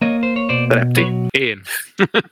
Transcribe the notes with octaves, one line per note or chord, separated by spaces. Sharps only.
A#3 C#5 D#5
C5
C#5
B2 C5 D5
F#3 B4 C#5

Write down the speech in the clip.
Repti. Én.